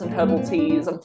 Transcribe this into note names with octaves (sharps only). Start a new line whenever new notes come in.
A#2 G#3
A3
G3 A#3
B3
A#2 C4
C#4
G3
D4
B2 D4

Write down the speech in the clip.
and herbal teas and